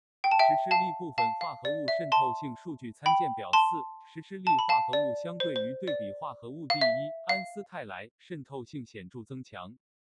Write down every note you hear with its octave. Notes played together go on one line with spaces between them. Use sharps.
G5
A5
E5 G5
F5 A5
F5 A5
F5
D5
E5
A5 C6
G5 B5
A5 C6
A5
B5
F5 A5
D5
C5
C5
D5
F5
E5
F5